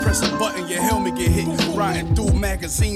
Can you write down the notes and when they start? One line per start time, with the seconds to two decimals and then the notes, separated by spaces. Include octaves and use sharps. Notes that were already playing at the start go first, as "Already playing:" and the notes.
Already playing: A3 D4
0.32 D4 C6
0.79 B3 A5
1.26 E3
1.74 E3
2.21 B3